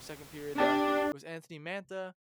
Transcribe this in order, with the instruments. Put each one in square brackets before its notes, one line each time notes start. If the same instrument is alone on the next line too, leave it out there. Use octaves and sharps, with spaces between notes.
[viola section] D4 [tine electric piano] G4 A5